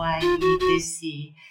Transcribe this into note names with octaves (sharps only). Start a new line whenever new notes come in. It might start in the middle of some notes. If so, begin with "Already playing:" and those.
F4
F#4
F#4